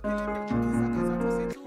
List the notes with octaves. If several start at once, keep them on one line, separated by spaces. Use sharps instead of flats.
G#3
G#4
A#2
A#2
F3
A#3